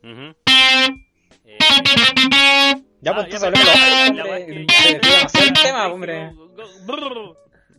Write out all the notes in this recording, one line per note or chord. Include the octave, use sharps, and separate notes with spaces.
C4
D#4
C#4
C#4
A#3
C4
C4
C#4
C4
C#4
C4
F4
D#4
C4
C#4
D#4
C#4
D#4